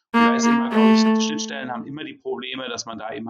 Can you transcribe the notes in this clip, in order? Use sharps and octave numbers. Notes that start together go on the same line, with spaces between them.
A#3
A#3
A3